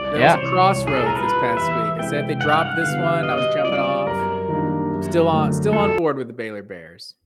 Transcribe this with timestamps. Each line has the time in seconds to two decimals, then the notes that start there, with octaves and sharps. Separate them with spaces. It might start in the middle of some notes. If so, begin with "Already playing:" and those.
Already playing: C2 D5
0.22 C5
0.33 C3 E3 C#5
0.74 C2
0.87 G#4
0.97 A4
1.06 A#4
1.16 A#2 G3 B4
1.57 E2 E5
1.98 C3 E3 G#3 C4 G5
2.40 G2 F#5
2.49 F5
2.57 F#5
2.82 D3 G3 B3 F5
3.23 B2 D#5
3.65 G3 C4 F4 D5
4.06 F#2 A#4
4.48 D#3 G3 A#3 D4
4.90 F#2
5.31 D3 F#3 A3 D4
5.72 F2 A4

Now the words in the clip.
That Yeah. was a crossroads this past week. I said if they dropped this one, I was jumping off. Still on, still on board with the Baylor Bears.